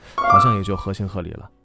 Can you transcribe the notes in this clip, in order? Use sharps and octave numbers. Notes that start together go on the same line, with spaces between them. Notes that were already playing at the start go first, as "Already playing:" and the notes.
C#6
F5
D6
E6
D6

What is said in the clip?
好像也就合情合理了。